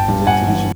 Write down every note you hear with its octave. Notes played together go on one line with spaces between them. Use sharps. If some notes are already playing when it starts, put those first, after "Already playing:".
Already playing: G1 G5 A5
G2
G1 F#5 G#5
E3